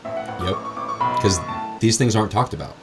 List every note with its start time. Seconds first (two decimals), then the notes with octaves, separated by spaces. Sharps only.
0.05 A1 E5
0.17 F#5
0.28 A1 F#5
0.41 D6
0.52 A1 C#6
0.65 C#6
0.76 A1 D6
0.88 C#6
1.00 B1 B5
1.12 B5
1.24 B1 C#6
1.36 C#6
1.48 A2 A5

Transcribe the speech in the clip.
Yep. Because these things aren't talked about.